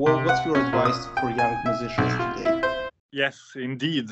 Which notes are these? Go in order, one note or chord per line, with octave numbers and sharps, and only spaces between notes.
C3
F#5
C#4
A#2
D#6
G5
G#5
E5
B1
F4
E4
C5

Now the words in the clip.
what's your advice for young musicians today? Yes, indeed.